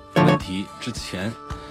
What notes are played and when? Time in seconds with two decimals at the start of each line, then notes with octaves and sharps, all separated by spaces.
0.16 D2 D3 F3 C#5
0.28 C#5